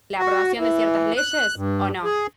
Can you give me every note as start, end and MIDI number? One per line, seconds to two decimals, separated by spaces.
0.18 0.52 66
0.58 1.13 52
1.18 1.55 90
1.56 1.91 43
2.04 2.27 68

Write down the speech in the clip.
la aprobación de ciertas leyes o no?